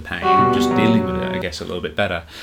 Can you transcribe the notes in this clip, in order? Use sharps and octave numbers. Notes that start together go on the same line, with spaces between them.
G3 F#4
B2
B2
F#3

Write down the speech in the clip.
pain. I'm just dealing with it, I guess, a little bit better.